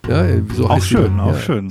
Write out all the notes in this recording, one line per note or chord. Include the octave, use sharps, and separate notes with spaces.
F#2
F#2
F#2